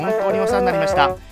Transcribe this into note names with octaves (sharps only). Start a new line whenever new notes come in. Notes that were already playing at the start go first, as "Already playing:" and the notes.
A3
G3
A3
B3
G3
F#3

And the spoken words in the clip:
本当にお世話になりました、